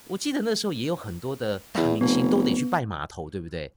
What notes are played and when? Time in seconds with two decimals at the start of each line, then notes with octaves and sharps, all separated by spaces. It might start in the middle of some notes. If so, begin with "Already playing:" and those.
1.77 E2
2.01 F1 B3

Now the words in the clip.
我记得那时候也有很多的大明星都得去拜码头，对不对？